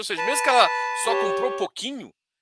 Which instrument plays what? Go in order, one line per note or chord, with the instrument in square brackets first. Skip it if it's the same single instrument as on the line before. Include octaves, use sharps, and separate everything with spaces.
[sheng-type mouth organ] B4 A5
[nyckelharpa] G4 C#5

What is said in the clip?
Ou seja, mesmo que ela só comprou pouquinho,